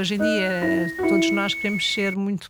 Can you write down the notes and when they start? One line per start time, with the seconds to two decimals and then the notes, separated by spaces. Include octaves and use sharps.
0.20 D#4 F#6
0.61 E4 A#6
0.98 F#4
1.03 E4 C#7